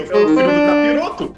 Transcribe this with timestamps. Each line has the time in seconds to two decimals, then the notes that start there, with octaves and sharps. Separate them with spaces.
0.14 G#3
0.25 D#3
0.36 C4
0.47 D4